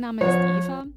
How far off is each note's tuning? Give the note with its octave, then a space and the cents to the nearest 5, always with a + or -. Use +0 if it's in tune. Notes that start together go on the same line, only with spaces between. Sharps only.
F3 +20 C#5 -20 F#5 -15